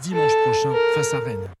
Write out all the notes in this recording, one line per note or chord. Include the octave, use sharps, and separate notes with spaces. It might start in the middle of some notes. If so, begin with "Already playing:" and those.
A4
A#4